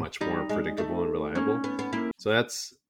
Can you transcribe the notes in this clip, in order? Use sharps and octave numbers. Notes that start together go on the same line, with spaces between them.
G3 D#4
G#3
A3
A#3 C#4
B3
B3
A#3 E4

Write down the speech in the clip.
much more predictable and reliable. So that's